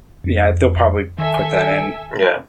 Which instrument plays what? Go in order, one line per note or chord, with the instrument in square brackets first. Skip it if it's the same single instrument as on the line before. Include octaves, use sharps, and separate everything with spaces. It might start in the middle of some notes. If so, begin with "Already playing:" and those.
[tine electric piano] F2
[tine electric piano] D#3 [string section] A4 E5 G#5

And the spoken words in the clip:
Yeah, they'll probably put that in. yeah.